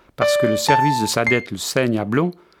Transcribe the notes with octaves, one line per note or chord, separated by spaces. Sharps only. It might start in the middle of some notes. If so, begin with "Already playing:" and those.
D5
A5
C7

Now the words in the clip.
parce que le service de sa dette le saigne à blanc